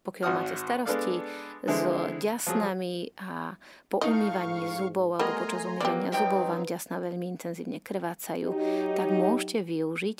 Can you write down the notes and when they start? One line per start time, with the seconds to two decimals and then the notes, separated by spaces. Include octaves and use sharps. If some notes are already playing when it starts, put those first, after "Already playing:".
0.23 G#1 F#4 F#5 D#6 F6
0.85 G#3 B3 D4 A4 D5 F5
1.68 D3 E3 G#3 C4 E4
2.47 F3 F#3 G#4
4.01 A2 D#4 D#5 F5 C#6
4.33 G#2
5.19 G3 A3 B3 A#4 D#5 G#5 A#5 C6
5.81 E3 F#3 A#3 B3 G4 D5
6.12 F#2 F#3 G3 C4 D#4 B4 G5
8.43 F#3 D#4 G4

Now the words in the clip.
pokiaľ máte starosti s ďasnami a po umývaní zubov alebo počas umývania zubov vám ďasna veľmi intenzívne krvácajú, tak môžete využiť